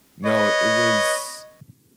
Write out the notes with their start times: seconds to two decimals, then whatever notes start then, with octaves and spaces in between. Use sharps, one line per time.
0.24 B4 C#5 D#5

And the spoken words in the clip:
no, it was